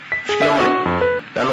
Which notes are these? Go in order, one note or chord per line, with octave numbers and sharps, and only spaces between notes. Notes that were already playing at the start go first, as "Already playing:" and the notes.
B6
G#4
E5
F#4
F2
B4